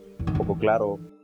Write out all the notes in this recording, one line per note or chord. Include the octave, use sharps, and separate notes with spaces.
E2
D#3
E2
E3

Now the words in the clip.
poco claro